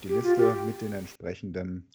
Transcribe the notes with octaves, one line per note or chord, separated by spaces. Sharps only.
G4
F4
G4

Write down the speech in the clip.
die Liste mit den entsprechenden